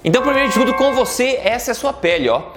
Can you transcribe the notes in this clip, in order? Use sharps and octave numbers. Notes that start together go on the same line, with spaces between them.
C5 F#5 A5 C#6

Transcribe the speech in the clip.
Então, primeiro de tudo, com você, essa é a sua pele, ó.